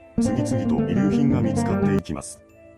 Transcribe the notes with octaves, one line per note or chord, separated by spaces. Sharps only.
A#3
A2 C4
D4
C4
A#3
G2 D3 A3
G3
A#3
G2 D3 D4
C4
A#3
G3
D3 G3